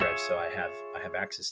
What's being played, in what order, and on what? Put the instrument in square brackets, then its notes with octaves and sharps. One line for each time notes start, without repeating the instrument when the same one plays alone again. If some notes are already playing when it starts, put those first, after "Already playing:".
[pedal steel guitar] F4 G#4 C#5 E5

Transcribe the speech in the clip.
drive, so I have I have access